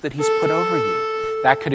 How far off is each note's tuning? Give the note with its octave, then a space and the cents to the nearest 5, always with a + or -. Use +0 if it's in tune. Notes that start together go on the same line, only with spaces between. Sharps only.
A4 +0